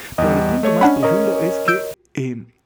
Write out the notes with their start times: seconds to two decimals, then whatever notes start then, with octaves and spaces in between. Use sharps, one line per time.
0.18 E2 G3 D#5
0.63 A3 C#5
0.81 C#4 D4 F#5 B5
1.03 A#4 C#5 D#5
1.68 E6 G6 D7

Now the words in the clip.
Pero el punto más profundo es que eh,